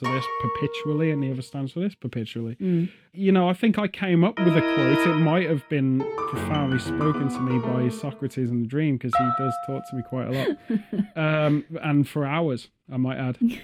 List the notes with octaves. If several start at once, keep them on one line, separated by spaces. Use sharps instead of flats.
A#4 C#6
E4 A#4 D#5
A4
D6
F#1
F#7
F#6
E2
D6
B3
C#6
A#4
A3
F5 E6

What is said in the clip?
for this perpetually and the other stands for this perpetually. Mm. You know, I think I came up with a quote. It might have been profoundly spoken to me by Socrates in the dream because he does talk to me quite a lot. um, and for hours, I might add,